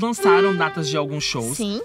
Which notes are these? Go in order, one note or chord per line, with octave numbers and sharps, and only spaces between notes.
G4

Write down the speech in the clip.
lançaram datas de alguns shows, Sim.